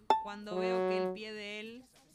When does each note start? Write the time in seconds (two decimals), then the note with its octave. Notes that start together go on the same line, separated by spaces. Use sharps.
0.10 A5
0.52 F#3